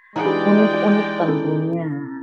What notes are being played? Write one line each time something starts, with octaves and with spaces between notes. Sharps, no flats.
E3 G#3 D#4 G#4 D5 G5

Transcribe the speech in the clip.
unik-unik tentunya.